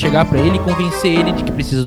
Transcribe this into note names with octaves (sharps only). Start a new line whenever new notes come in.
C#2 E3 D4 A5 C6 D7
F2 A2 D3 D#4 C#5 C#6
G3
A#5 C6 C#6 D#6 G#6
G4 C5
E3 F#3 A3 B3 D#4